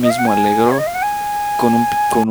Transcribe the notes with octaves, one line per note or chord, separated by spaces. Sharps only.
D#5
F5
F#5
G#5
C#5
D#5
F5
F#5
G#5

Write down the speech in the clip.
mismo alegro con un, con